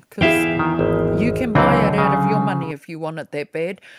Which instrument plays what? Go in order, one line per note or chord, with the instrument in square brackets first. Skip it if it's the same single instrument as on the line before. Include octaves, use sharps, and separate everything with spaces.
[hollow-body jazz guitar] E2 E4 G#4 [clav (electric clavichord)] E5 F5 G5
[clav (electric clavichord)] D#3
G#1
[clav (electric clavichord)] C#2 E3 C4 [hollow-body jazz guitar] D3 F#3
[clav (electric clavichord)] C#3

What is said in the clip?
Because you can buy it out of your money if you want it that bad.